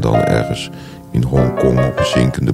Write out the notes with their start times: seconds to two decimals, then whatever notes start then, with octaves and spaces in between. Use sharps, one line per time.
0.14 C#3 F3 D#5 F5
1.37 B2 G3 D5 E5
1.57 C#5 D#5
1.77 C#5 D#5
1.97 C5 D5
2.13 C#5 D#5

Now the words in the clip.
dan ergens in Hongkong op een zinkende